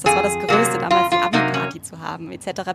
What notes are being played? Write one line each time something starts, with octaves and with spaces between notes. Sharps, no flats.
F2 G#4
C3 F#3 A#3
F2 F4
F4
C3 F#3 A#3 D#4
C#4